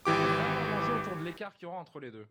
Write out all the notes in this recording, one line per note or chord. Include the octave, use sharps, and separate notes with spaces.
G#1 E3 G4 D6